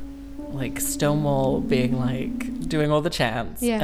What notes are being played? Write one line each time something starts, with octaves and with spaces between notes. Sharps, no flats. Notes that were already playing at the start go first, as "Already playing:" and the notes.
Already playing: C#4
D4
C#4
G#3
A3
C#4
C4
B3
A#3
B3
C4
D4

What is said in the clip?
like Stonewall being like doing all the chants Yeah.